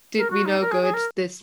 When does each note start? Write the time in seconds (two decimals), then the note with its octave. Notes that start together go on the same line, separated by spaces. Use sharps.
0.17 A#4
0.30 F#4
0.45 D#4
0.60 A#4
0.71 G#4
0.82 G#4
0.94 A#4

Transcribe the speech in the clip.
did me no good this